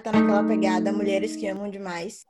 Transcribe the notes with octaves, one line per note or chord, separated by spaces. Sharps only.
A3 D#4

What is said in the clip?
tá naquela pegada, mulheres que amam demais.